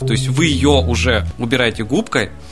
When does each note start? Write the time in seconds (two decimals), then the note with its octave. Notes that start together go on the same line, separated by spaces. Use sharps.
0.01 C3
0.45 F2
0.52 E2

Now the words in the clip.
То есть вы ее уже убираете губкой,